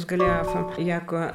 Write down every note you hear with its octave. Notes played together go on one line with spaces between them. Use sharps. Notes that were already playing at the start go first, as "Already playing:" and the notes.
F#4 D5 C#6 D6
A5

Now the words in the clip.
с Голиафом, Яко